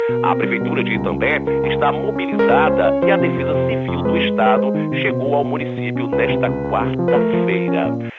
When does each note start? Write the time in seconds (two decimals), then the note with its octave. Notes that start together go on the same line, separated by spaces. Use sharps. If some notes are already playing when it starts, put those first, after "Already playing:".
Already playing: A#4
0.09 B2
0.25 C4
0.43 G3
0.61 B2
0.78 G3
0.95 C#2
1.12 C#2
1.29 C#2
1.47 C#2 A#4
1.63 C#2
1.81 C#2
1.98 C#4
2.16 C#4
2.32 G#3
2.39 A#4
2.49 C#2 B4
2.67 C#4 C5
2.85 C#4 C#5
3.02 F3 C5
3.20 C3
3.37 F2
3.54 C3
3.71 C3
3.88 F2
4.05 G#3 B4
4.23 G#3
4.40 G#3
4.46 B4
4.56 G#3 C5
4.74 D#3
4.91 C3
5.08 B2
5.26 B2
5.43 B2
5.60 B2
5.77 B2
5.96 C#4
6.12 C#2 B4
6.29 C3
6.47 C#2
6.64 C#2
6.81 C3
6.99 F3
7.08 B4
7.15 A3 A#4
7.33 F3
7.50 F3
7.68 C#4
7.85 A#2